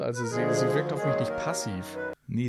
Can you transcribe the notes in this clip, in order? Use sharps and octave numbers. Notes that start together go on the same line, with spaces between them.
B4
A#4
D2 D3 F3 G#3 G#4
D#2 D#3 F#3 G#3 G#4
A#3 A#4
F#2 D#3 F#3
B4